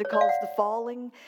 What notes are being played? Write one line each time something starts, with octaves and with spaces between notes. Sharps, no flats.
C#5
D5
F5
F#5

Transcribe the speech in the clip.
to cause the falling